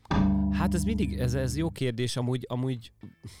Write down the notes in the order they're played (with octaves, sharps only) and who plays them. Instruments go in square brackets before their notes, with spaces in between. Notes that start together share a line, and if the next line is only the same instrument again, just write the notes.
[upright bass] D2 G2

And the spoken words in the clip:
Hát ez mindig, ez, ez jó kérdés, amúgy, amúgy